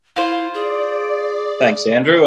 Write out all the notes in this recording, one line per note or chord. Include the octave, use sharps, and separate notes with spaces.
E4 F4 C5
G#4 D5